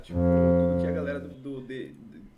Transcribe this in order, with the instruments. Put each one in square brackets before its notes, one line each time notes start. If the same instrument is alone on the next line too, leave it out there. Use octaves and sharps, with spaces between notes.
[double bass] F2